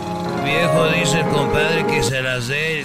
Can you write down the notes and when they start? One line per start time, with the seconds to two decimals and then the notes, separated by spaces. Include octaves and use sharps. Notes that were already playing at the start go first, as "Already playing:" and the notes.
Already playing: A#1 G#2 F3 G#5
0.26 C2 A#2 G#3 C#4
0.37 F5
0.50 C#5
0.63 D#5
0.75 G1 F2 C#3 C5
1.00 G#4
1.26 G#2 G3 A#3 G#4
1.38 A#4
1.50 G#4
1.63 A#4
1.75 G2 G3 A#3 G#4
1.87 A#4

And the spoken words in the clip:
viejo, dice el compadre que se las dé.